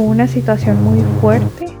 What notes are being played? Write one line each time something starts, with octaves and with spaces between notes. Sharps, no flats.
C3
G#2